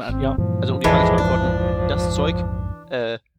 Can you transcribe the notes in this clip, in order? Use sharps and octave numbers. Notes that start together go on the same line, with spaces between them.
G#1 C4
G2 A#2 E3 F3
A#1 F2 G#2 E3 G#3 D4 A4
D4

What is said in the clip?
äh, ja. Also um die Frage zu beantworten, das Zeug äh,